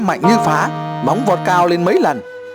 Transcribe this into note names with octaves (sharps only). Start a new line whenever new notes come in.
D#3 A#3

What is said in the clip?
mạnh như phá, bóng vọt cao lên mấy lần.